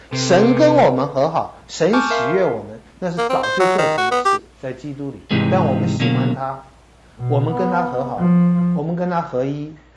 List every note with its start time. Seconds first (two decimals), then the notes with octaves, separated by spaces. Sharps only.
0.13 C3 A4 B4
1.93 G#5 A5 C#6 D6 F6 G6
2.10 A#4 E5 F5 C6
3.18 A#3
3.29 C4
3.43 C5
3.60 F#3
3.78 D#3
3.98 F#4
4.11 B3
4.25 G4
5.31 G#2 C3 E3 G3 G#3
6.00 B2 D3 F#3 A#3
7.18 B2
7.50 B3
8.18 F3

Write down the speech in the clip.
神跟我们和好，神喜悦我们，那是早就做成的事，在基督里。但我们喜欢他，我们跟他和好，我们跟他合一，